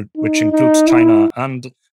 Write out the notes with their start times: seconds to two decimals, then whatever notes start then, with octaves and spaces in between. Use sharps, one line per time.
0.17 D#4
0.52 D#4
0.87 E4